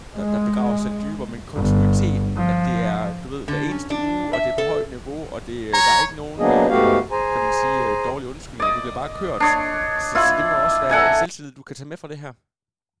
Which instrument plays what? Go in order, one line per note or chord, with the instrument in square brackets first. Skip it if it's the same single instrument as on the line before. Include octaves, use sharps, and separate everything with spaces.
[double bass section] G#3
[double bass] G1
F3
[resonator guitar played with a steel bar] D3
C#4
D4
E5
A4
[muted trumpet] C#5 [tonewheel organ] A#5
[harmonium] F#3 A#3 B3 D4 G#4 D#5
G#2 A3 B3 F#4 G4 F5
G#4 C5 G#5 A#5
[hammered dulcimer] D5 D#5
D4 C#5 D#5
E4 F4 D5
A4 F#5 G#5 A#5